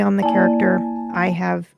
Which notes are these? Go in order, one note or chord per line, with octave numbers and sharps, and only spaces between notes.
A#3 E4 D5 G#5 A5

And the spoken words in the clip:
on the character. I have